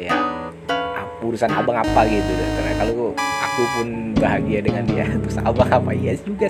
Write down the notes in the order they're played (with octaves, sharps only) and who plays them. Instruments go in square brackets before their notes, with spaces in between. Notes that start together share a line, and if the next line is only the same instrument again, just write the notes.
[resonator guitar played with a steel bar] B3 D4 D#4 B4 C#5
C#4 B4 F5
D#3 F#3 G3
[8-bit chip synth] G#1 D#4
G#5 B5 D6
[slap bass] E1 D#2 C#4
A#2
C#2 G#2 G3 A3
F#2 B2 D#3 G#3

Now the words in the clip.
ya urusan abang apa gitu dokter kalau aku pun bahagia dengan dia terus abang apa? Iya juga